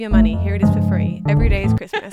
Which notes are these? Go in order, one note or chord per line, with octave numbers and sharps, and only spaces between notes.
G#1 A3
F2
G2 C#3 F3 G#3
D3
D1 G1 C2
E2 A2